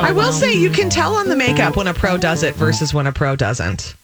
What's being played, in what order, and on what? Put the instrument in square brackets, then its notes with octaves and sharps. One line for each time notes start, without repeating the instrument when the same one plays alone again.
[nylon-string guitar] C#4
G#3
G2
C4
D3
B4
F3
F#4
D3
A2
A5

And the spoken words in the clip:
I will wow. say you mm-hmm. can tell on the makeup when a pro does it versus when a pro doesn't.